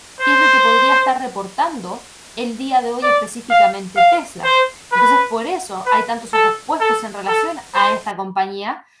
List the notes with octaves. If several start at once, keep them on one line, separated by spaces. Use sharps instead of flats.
C5
D5
F5
F5
C5
B4
B4
A4
A4
A4
C5